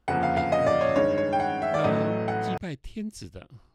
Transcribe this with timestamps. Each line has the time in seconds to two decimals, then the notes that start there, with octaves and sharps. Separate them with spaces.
0.08 G1 F2 C#3 F3 A#3 F#5
0.23 F5
0.37 F5
0.52 D#5
0.66 D5
0.81 C#5
0.96 G2 D#3 G#3 C#5
1.18 C#5
1.33 G5
1.40 F#5
1.62 E5
1.74 D5
1.84 A1 A2 F#3 A3 D#5
2.28 F#5